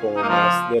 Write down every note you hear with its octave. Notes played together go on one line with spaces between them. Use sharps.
D#4
A#3
F3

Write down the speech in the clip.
como más de